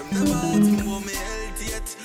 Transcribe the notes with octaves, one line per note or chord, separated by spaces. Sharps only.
G3
D4
E3
E4
G#3